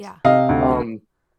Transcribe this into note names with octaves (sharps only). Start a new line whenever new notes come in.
C3 D#5 F5
D2